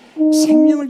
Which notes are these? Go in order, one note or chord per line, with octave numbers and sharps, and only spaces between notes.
D#4
D#4